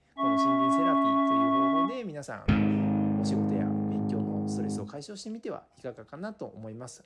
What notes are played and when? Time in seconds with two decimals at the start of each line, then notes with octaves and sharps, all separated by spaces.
0.18 C#4 E5 C#6
2.48 G#2 C3 D#3